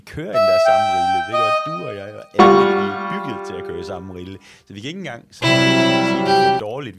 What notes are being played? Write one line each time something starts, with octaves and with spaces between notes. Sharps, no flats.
E5
G5
D#5
G3 F4 F#5 C#6
C3 F#3 G3 E4
G4